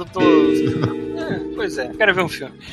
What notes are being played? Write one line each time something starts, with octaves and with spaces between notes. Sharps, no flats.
B3 D#4 E4 G4 A4 A#4